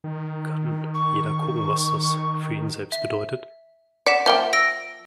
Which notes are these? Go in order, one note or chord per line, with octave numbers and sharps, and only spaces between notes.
D#3
C#6
E5
D5 F#5 B6 E7
F3 A#3 E5 G5 G7
E6 A#6 D7